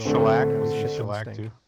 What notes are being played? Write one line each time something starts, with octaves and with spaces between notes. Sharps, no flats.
D3 A3 C4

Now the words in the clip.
Shellac Now was he's he shellac too?